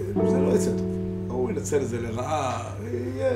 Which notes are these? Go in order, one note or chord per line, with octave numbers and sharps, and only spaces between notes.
F#3 E4 A4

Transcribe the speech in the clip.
זה לא יצא טוב. הוא ינצל את זה לרעה,